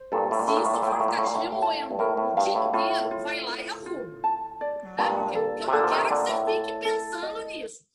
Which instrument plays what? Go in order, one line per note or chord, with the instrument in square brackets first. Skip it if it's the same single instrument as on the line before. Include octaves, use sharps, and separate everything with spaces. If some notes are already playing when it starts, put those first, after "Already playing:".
Already playing: [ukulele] C5
[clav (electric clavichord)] G2 A#2 [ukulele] A4
[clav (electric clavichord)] A2
A#2
[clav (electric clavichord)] A2 [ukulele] A4
[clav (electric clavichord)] A#2
A2
A#2
A2
[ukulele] G5
[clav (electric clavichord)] A#2
A2
A#2
A2
[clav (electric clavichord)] A#2 [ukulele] F5
[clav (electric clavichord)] A2
A#2
A2
[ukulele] A5
[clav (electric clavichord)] G2
[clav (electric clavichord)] A2 [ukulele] A#4
[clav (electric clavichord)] A2
[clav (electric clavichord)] G2 [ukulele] F5
[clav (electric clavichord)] A2
[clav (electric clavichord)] A2 [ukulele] F4
[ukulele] F4
F4
F4
A5
D5
[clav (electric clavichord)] G2 A#2 [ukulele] A5
[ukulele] A4
[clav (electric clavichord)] C3
[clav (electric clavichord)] A#2 D3 [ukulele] A4
[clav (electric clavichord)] F3
C3 D#3
[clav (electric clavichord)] A#2 D3 [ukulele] D5
[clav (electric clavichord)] A2
[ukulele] A4
A4
D#5